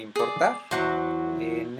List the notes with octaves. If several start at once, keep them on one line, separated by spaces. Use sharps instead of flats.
G#4 D5
E2 F#3 C5 F#5 C#6